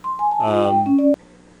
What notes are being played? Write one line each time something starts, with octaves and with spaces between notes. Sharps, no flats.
C6
G#5
A5
F4
G5
C#4
D5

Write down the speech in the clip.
Um,